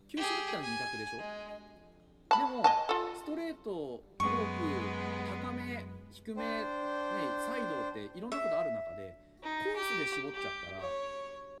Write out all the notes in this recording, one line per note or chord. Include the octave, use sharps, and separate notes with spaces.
G4 G#4
G#5
G#3
A5 B5
D#5 G#5 A5
F4 A4
F#2 G#3 B3 C#6
D4 C5 G5
E5
D#4
G4
G4
C#5